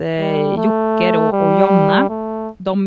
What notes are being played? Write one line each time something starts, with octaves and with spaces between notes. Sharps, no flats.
G3
A3
G3
A3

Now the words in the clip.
eh, Jocke då och Jonna, de